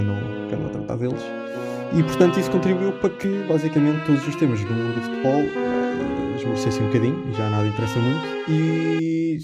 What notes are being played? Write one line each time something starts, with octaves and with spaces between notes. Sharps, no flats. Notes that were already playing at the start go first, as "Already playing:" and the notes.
Already playing: B3
G#2
A#2 C#4
B2
C3 C4
B3
D3 D#4
D#3 E4
F3 F4
A#3 F#4
G4
B3
C#4 G#4
C4
A4
C4 A#4
G#4
C4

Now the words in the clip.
andam, que andam a tratar deles. E, portanto, isso contribuiu para que, basicamente, todos os temas do mundo do futebol uh, esmorecessem um bocadinho e já nada interessa muito. E